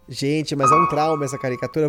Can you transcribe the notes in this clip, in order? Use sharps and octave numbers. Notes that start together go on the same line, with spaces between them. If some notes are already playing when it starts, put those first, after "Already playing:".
D#6
C#6